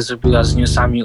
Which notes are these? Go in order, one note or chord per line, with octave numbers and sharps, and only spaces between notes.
G1 D2